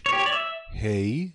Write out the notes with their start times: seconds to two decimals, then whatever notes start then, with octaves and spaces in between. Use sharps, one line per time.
0.06 C#5
0.13 G4
0.19 C#5
0.26 D5
0.33 E5